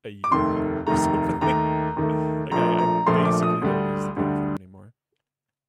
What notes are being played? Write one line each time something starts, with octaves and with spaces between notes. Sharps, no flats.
D6
F1 D#2 D#3 A3 C6
F1 D#2 D#3 A3 A#5
D#2 D#3 A3 A#5
D#2 D#3 A3
A#1 A#2 F3 A3 A#5
A#5
A#1 A#2 F3 A3 C6
D6
D#6
D2 D3 G3
D2 D3 G3